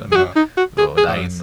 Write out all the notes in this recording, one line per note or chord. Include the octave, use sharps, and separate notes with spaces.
G#4
F#4
D#4
F#4
G#4
G#4